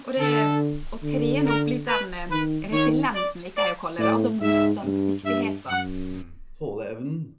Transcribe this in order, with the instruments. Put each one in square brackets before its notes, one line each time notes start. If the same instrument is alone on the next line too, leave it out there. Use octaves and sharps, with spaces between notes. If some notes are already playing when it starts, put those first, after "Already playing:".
[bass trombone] D3 [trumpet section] A4
[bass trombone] D3
[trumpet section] A#4
B4
[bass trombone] D#3 [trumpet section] B4
[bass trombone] D#3 [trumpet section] C#5
[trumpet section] D5
D5
[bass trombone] A2 [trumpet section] D5
[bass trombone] G#2 [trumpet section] E5
[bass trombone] G2
[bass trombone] G2 [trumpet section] E5
[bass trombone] F#2 [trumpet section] F#5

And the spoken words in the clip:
Og det å trene opp litt den eh, resiliensen, liker jeg å kalle det. Altså motstandsdyktigheten. Tåleevnen.